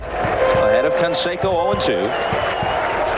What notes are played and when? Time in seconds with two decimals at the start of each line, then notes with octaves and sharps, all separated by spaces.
0.39 C5
1.58 C5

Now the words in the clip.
Ahead of Canseco 0-2.